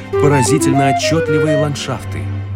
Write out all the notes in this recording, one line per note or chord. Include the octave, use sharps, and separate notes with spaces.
G4
A5
G4
E4
F5
D#5
B4
A#4
D#5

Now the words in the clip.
поразительно отчетливые ландшафты.